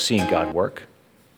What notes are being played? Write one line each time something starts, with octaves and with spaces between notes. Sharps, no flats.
F2 D#3 G#3 C4 D#4 G#5